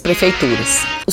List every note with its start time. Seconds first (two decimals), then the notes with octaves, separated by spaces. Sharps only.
0.05 G#3
0.20 A#3
0.34 B3
0.48 C#4
0.62 C#4
0.77 D#4